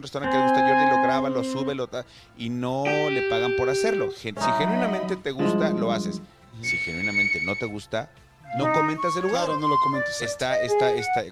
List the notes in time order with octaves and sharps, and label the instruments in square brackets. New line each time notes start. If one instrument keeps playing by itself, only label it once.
[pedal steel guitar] C4 [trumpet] G#5
[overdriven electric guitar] G4
[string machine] F#3 D#5 B5 [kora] C#4 D#4 [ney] E5
[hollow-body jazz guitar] G2 F3 G#3 E4
[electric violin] C#7
[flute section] F5
D#4
C#6
C#5
C5
C6
D5
D#5
G#4
F#5